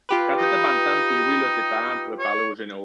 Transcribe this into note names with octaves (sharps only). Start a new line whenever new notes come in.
F4 G4 B4
D#4
C#5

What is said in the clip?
Quand tu étais Bantam, puis oui, là, tes parents pourraient parler au,